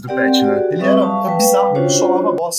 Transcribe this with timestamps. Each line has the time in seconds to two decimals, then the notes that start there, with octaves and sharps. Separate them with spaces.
0.07 C4 G4 A#4 D5 F#5 G5
0.44 F#4 G#4 D5
0.79 G3 C4 B4 E5 C#6 D#6
1.00 F5 A5 C#6
1.25 B4 F5 G5
1.75 C#4 D4 F4 F#4 C5 C#5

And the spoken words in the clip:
do patch, né? Ele era é bizarro, ele solava a boss.